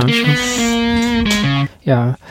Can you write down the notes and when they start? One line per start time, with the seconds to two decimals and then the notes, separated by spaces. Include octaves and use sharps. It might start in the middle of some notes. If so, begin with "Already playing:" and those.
0.08 A#3
0.24 B3
0.58 A#3
1.26 G#3
1.44 C#3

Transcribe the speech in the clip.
Kurzzeitig, ja. Ja,